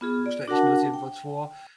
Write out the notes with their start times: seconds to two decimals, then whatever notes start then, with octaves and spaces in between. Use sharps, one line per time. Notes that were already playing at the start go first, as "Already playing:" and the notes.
0.01 B3 F4 G#4
0.26 D5
0.48 D4 F#4 A#4 F#5 A5
0.94 G5